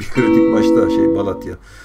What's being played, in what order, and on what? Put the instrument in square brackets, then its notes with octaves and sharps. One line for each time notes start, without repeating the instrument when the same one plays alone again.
[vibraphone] A#3 C#4 E4 B4 A#5